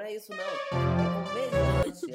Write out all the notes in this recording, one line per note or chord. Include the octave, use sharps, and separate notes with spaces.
D#5
D5
C#5
D5
F2 C3 F3 D5
D5
D5
D2 C3 E3 C#5